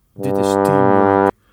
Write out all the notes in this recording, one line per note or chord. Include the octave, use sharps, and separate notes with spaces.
G2